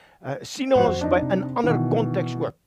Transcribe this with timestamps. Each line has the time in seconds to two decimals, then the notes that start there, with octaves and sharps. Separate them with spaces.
0.75 G#2 F3 F#4 C5 F#5
0.88 F2
1.01 D4 D#4
1.22 C3
1.64 B2 D#3 E3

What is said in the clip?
uh, sien ons by 'n ander konteks ook.